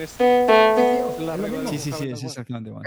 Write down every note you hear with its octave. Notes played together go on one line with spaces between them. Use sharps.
B3
A3
B3